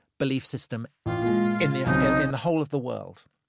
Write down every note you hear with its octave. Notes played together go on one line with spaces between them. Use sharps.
A1 F4
A#2 G#3
B1 C#3 C4 D#4